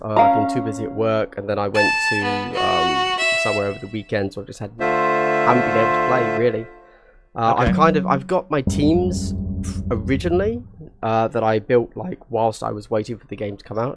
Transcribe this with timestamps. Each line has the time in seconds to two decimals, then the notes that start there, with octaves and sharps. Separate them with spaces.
0.16 C#4 F5 A#5
1.75 A5
2.23 B3
2.52 F#4
3.18 E5
4.80 D3 A3 F4 C5 E5
7.67 F#3
8.67 E1 A1 F#2 G3